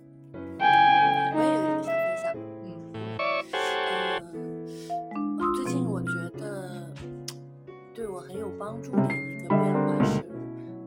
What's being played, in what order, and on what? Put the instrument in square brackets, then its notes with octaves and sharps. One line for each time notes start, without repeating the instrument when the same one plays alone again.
[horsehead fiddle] G5 G#5
D#4
E5
[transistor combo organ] A2
C#5 D5 E5 C#6
G4 A4 C5 C#5 F#5 G#5
[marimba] F5
G#3 D4
F4 C6 D#6 E6
B2 F3 C4
F6
[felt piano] C3 G3
C7
[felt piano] D3 G3 [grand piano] D#5 E5 B5
[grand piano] C4 D4 A#4
C#2 A#2 A#3